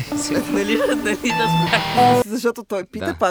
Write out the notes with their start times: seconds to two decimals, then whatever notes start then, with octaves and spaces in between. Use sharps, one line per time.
0.12 D4
1.30 E3 A5
1.67 D#3 G3
1.97 A#2 B3 F#5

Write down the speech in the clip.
филм? Нали, нали разбрах? За- Защото той пита Да, пачето.